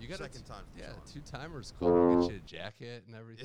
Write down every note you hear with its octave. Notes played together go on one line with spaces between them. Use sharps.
F2